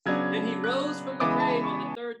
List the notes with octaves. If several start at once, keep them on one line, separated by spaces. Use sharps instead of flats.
C#3 F#3 B3 D4 G#6
F#6
C#3 E3 G#3 B3 E4 D6
B5
A5
B5
C#6